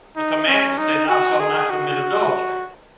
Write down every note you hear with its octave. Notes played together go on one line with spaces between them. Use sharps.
D#4
C#4
D#4
F#4
G#4
F#4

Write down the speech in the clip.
the commandment said, Thou shalt not commit adultery.